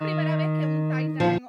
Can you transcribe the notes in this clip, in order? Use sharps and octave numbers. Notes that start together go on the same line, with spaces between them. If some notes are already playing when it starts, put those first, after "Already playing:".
Already playing: D#3
F3